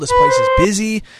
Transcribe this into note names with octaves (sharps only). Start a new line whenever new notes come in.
B4
C5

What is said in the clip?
This place is busy.